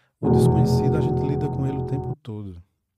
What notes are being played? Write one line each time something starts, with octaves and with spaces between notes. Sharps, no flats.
F1 E2 B2